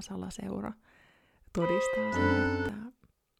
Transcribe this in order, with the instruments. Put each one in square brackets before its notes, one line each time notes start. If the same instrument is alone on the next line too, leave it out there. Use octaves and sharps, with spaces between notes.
[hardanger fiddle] C5 [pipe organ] B5 [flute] D#6
[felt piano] F#2 C4 D4 [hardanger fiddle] A4 [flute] F#6